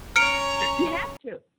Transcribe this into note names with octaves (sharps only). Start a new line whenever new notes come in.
C#4 C#5 A#5 F6 C#7 D7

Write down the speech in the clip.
You, you have to.